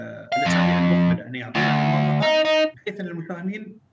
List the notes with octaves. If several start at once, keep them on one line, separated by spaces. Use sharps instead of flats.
F5
F2
D2
D#4
D#4